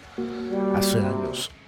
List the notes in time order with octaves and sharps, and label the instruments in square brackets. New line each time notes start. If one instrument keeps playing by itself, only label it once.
[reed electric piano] C2 A#3 F#4
[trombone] G3
C3